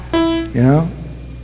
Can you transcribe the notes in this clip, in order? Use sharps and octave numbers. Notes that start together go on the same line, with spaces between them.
E4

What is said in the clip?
You know?